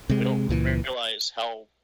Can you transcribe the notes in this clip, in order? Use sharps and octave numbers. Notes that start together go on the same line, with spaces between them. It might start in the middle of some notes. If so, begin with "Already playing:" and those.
C3 G#3
C#2 A#2 E3